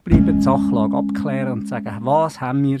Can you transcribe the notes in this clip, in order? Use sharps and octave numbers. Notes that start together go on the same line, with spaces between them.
G#3 C#4